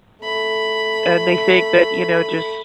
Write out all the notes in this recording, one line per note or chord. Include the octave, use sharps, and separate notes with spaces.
A3 B5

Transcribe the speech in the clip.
and they think that you know just